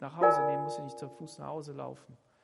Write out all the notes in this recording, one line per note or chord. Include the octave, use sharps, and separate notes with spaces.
F4 A4 A#4 D5 G#5